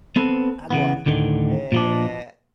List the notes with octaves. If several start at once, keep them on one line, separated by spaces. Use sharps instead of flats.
B3 C4 A4 B4
C#3 E3 B3
D2 A2 D3 D#3
A#2 F3 D4